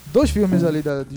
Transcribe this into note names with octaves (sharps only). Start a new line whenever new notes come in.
D2
C#3 F#3 C#4 E4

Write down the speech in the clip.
Dois filmes ali da Disney.